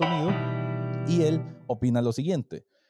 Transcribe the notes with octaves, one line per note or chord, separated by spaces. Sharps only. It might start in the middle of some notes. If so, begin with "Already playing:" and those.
C#5 E5 F#5 G5 B5
B2 D#3 E3 G3 E4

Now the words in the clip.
Unidos. Y él opina lo siguiente,